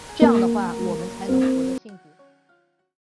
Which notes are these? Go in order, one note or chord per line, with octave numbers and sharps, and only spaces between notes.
A#3
C4